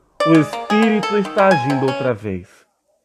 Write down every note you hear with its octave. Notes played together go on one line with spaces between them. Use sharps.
D5
G#3
A#3
G#4
A#3
A4
D#3
G#3
G#5
C3
C#4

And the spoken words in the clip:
o Espírito está agindo outra vez